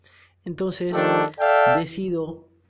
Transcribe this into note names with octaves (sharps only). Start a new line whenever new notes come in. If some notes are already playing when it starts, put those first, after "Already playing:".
D#3 F3 A3 D4 G4 A4
A4 D5 E5 F5 G5 A5